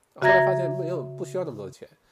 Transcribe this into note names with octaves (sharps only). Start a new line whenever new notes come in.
C#3 F#4 E5 A#5 G#6 A#6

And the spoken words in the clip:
后来发现没有不需要那么多钱，